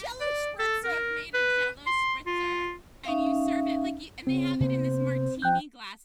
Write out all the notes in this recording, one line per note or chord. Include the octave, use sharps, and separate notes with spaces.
D5
A4
A#4
B4
C6
F4
C#4 D#4 E5 F5
C#3 C4
C3 A#3 B3 C5
F3 G5 F#6 G6